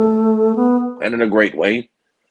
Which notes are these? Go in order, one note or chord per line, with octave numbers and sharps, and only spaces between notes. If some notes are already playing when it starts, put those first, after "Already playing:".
Already playing: A3
B3